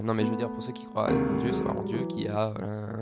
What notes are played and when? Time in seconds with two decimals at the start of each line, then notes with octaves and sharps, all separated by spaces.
0.21 A3 B3
1.07 D2 C3 D#3 G#3 A#3
1.28 G3 A3
1.50 F#3 G#3
1.72 F#3 G#3
1.84 G3
1.93 E3 F#3